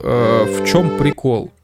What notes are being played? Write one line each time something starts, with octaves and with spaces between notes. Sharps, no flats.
G2 C5
A4